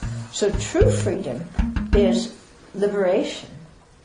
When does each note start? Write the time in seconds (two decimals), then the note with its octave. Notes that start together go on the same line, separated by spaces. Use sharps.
0.02 A#2
0.54 G#2
0.81 G#2
1.59 A#3
1.76 G#3
1.93 A#3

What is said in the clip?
So true freedom is liberation.